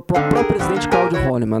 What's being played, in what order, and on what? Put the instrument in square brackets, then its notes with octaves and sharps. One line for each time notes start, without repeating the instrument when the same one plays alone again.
[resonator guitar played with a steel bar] G#2 D3 C4 F5
G4 G#4 A#4
G2 G3 B3 C4
D3 A#3
A#2 A#3 G4 A#4 G#5 A#5
E4 F#4 C#5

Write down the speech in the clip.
pro, pro presidente Cláudio Holliman,